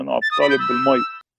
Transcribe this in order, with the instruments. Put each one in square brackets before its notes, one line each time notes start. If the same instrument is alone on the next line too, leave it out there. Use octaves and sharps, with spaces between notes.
[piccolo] A6
D#6
B5
G6
E6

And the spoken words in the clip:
إنه عم تطالب بالمي.